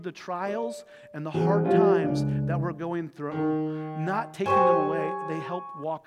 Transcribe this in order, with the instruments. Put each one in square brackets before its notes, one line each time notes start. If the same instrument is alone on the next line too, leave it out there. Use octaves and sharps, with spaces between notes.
[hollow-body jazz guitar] D5
E3 C4 F#4 G#4
F3 G3 C#4 F4 F#4
C#2 D4
[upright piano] D#3
[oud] F#3 G4 C5 [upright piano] G#5 C#6